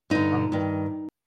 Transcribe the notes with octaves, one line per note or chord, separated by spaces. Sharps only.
G2 D3 D#4
G2 D#3